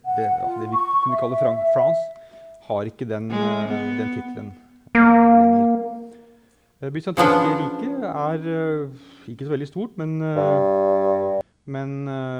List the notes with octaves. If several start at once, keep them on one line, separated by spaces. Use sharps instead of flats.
F#5
F4
C#6
E5
G#3
B3
A#3
C#3 F3 B3 D4
G2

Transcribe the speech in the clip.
det, ja, det vi kunne kalle Frank France, har ikke den, uh, den tittelen uh, lenger. Det bysantinske riket er ikke så veldig stort, men, men